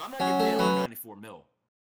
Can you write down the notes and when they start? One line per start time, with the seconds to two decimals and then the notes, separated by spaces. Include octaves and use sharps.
0.20 F#3 C#4
0.40 A3
0.59 F#3 B4